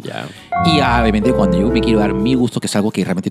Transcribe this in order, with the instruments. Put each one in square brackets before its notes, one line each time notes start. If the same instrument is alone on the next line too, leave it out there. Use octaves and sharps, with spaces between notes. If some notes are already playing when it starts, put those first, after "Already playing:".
[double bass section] F2 G#2 [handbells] F5 F#5 C#6
[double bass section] B1
[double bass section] B1 C#3 G#3 [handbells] A4 C5
[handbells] E4 A4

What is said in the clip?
Ya. Y ah, obviamente cuando yo me quiero dar mi gusto, que es algo que realmente